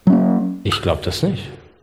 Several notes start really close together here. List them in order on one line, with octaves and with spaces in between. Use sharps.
F#3 C#4 A#3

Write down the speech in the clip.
Ich glaube das nicht.